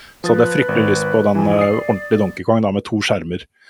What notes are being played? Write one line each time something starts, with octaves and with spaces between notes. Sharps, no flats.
F3 B4 D#6 A6
G#1
F2 E3 G#5
D5 D#6 C7